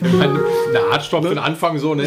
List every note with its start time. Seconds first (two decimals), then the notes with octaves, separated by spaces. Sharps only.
0.01 F3
0.13 F#4
0.24 G#4
0.35 A#4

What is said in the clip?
meine, eine Artstopp für den Anfang so, ne?